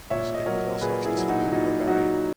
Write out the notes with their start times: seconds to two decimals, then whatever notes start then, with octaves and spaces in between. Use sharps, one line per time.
0.10 A#2 C#5 E5
0.34 D#5
0.46 F#3 A#4 C#5
0.81 A#2 G#4 B4
1.05 E4 G#4
1.17 F#3
1.29 D#4 F#4
1.52 A#2 D#4 F#4
1.87 F#3 D#4 F#4